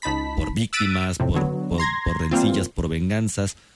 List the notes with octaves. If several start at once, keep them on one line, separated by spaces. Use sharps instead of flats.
C#2 D#4 A5 B5 B6
E6 F#6 A6 B6 D7 D#7
F2 A2 C3
D3 F#3 B3
A#5 C6 G#6 A#6
E3 G3 A#3 C4 F4